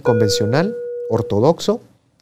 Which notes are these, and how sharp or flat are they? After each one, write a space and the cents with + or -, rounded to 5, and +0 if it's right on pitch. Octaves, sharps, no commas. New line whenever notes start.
B4 -40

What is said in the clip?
convencional, ortodoxo,